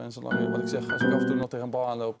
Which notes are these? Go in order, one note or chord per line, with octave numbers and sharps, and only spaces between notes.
A#2 F#3 A3 F#6
F#6
B2 G3 C4 G6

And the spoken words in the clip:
En zolang, wat ik zeg, als ik af en toe nog tegen een bal aanloop,